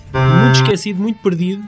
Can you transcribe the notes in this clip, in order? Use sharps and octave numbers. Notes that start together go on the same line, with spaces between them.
C3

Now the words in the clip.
muito esquecido, muito perdido.